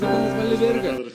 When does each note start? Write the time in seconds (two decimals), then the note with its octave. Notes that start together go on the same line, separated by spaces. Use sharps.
0.02 C3 G3 D4 G4 A#4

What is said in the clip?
demás les vale verga.